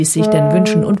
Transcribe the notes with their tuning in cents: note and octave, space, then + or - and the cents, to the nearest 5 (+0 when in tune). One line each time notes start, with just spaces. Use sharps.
A3 -40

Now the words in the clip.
es sich denn wünschen und